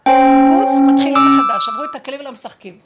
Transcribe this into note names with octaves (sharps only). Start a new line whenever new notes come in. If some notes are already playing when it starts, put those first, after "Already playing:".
C#4 C5 G5
D6 E6